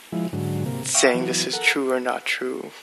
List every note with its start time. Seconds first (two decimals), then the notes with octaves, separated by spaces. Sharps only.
0.12 F3 G#3 E4
0.33 G#2 D3 F#3
0.66 C3 A#3
0.94 E5 F5 G5 C#6 D6
1.14 E3 F#3 B3
1.53 A4 A#4 F#5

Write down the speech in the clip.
saying this is true or not true.